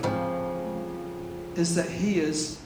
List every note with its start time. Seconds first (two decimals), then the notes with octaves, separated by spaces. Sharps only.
0.03 F2 C#3 F3